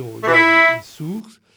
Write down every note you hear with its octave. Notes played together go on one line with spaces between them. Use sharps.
A3
E3
E4